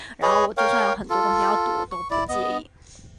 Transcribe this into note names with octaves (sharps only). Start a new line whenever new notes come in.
G#4 B4 C#5 D#5
A#4 C#5 F5 G5
F4 A4
C#6
E4 D5
B3 D#5